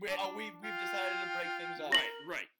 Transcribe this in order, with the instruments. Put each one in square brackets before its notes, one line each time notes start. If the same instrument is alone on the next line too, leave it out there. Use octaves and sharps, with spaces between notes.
[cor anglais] D4
[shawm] F4 [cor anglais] G5
[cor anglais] A#4 [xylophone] A#6 F#7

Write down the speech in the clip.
We, oh, we we've decided to break things up. Right, right.